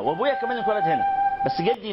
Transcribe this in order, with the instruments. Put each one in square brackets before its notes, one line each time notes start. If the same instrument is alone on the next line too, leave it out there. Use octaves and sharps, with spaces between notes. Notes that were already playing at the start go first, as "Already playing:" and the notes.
[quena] G5